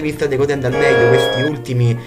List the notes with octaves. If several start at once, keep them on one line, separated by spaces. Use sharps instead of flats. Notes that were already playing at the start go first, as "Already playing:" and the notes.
G#2 C#3 A#4 G#6